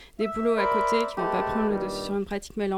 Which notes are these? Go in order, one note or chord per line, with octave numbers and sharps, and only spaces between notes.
E5
A#4 C5 D5 E5 B5
G#3 A3 G4 B4 G5 A5
G2 A#2 D#3 G3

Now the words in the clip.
des boulots à côté qui vont pas prendre le dessus sur une pratique, mais là